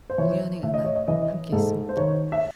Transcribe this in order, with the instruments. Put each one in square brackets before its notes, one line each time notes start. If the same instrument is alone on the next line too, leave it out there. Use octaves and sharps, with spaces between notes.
[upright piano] C5
E3 C#5
A2 E5
D#5
C#5
D#5
E3 D#5
G#2 A4
C5
D#3 C#5
E5